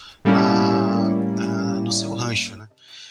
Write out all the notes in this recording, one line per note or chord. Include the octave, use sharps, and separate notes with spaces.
A2 G3 A#3 C#4 E4